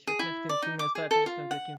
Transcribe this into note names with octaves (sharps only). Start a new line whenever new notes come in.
G#4
E4
D5
D#4
D6
G#4
A4
F4
F#5